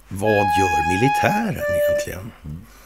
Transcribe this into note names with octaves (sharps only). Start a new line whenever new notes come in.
G#5
D5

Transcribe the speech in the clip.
Vad gör militären egentligen?